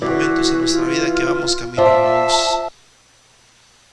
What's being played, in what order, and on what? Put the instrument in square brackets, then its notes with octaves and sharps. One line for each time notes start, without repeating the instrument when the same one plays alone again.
[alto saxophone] E3 [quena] F#4 [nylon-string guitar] D5
[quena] F4
[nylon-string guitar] F4 C5 D5 [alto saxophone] E5 [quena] A5